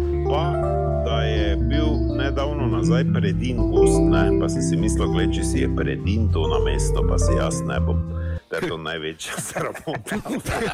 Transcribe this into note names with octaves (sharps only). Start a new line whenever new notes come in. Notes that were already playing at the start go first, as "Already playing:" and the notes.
Already playing: D2 F4
D3
G4
D3
F5
E5
D2 D5
D2
D3
C2 E4
A#2
E4
A#2 F4
E4
C2 D4
C2
A#2
E3
G2
A1
A1 E4
G4
E3 D4
E4
G2
E4
E3
C3
C2
C2 G4
E3
C3
D3
F2
G1
A#4
G1 A4
D3
F2
D5
E3 C5
C3
E2
E2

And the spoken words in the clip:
Pa da je bil nedavno nazaj predin gost, ne? pa sem si mislil, gled, če si je predin to na mesto, pa si jaz ne bom. To je to največja sramota